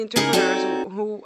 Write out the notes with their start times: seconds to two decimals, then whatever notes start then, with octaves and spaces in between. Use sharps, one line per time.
0.16 C#3 D#4 E4 G#4 A#4
0.33 C4 D#4 F#4 A4 C#5 D5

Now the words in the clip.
interpreters who,